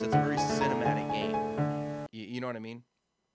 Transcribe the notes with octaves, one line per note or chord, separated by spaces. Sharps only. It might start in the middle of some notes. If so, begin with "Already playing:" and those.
Already playing: A2 A3
D3 F#5
G#5
A3
A#5
D3 G#5
G#5
A3
G#5
D3